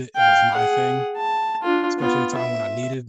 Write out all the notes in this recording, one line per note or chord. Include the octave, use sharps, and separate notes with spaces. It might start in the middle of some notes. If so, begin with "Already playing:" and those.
F5 G5
G#4 F#5
A5
D4 F4
B3 F4
E5